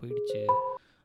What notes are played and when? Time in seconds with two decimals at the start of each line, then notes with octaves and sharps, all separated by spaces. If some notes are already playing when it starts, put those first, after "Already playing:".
0.11 G#4
0.30 C5
0.49 C5 B5